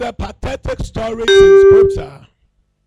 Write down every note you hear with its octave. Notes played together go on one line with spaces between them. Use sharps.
G4